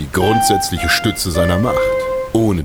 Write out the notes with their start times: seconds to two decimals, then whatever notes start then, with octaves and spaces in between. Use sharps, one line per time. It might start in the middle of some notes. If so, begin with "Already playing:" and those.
0.21 G5
0.77 F5
1.34 D5
1.64 C5